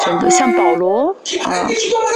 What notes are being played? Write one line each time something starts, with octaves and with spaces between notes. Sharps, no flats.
F4 F#5
D5